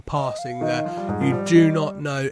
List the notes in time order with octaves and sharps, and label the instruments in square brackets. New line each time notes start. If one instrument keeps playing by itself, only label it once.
[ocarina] D#5
F5
[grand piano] D#3 D#4
F3 F4
G3
[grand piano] G#2 G#3 [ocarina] G#4
[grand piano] F3 [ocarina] A#4
[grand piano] G3 [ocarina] C5
[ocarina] D5
[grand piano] G3 [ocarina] D#5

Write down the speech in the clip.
passing there. You do not know